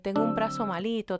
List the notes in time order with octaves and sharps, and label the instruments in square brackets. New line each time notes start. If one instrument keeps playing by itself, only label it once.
[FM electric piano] D3 F#3 C4 [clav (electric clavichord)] D4 [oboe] E6